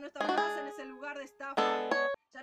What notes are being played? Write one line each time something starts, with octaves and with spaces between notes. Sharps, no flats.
G#3 D4 F#4 G#4
G#4
G#3 B3 D4 A4
C#5